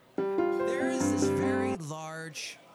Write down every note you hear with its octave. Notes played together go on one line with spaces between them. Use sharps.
G3
F4
C5
C4
G2
G3
C4